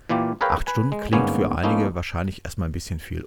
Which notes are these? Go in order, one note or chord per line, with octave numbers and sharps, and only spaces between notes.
A#2 E3 A#3 F4 G4
G#4 A#4 B4 C#5 F5 G5
B4 G#5
G#3
G1 G#2 A#3 B3 C#4 G#5
F3 A3 A#3 C#4 D#4 E4